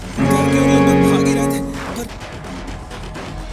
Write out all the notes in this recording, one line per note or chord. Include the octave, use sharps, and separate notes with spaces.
F2 C#3 F#3 A#3 C#5